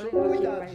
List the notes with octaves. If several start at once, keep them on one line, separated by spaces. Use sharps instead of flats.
C#4 F#4 G4